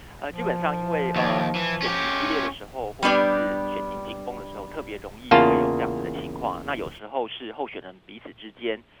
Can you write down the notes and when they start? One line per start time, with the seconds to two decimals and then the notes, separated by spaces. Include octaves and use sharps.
0.31 F3
1.16 D#2
1.55 E3
1.82 C#4 G4
3.03 G3 B3 D4 G4
5.31 E2 C#3 A#3 F4 A5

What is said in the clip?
呃，基本上因为呃。选情激烈的时候，或者是选情紧绷的时候，特别容易会有这样子的情况。那有时候是候选人彼此之间，